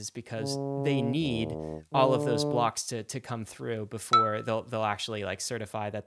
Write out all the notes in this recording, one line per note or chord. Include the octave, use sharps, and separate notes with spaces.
C#3
D#2
D3
E6